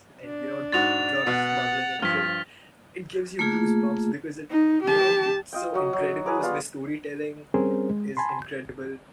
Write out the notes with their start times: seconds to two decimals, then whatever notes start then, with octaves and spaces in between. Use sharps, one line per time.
0.25 D4
0.72 G#2 F#4 A6 F7
1.26 B2 F#5
2.02 G2 F3 F6 B6
3.39 A3 A#3 F4 G#4
4.50 D#4
4.83 G4 A5
5.53 F4 D#5 G5
5.74 F#3 F#4 D#5
5.93 F#3
6.26 G#4 B4 A#5 D6
6.41 G3 B3 F4
7.54 G3 C4 C#4 G#4 A#4 C5
7.90 G#3
8.17 G#5 A5 B5 C6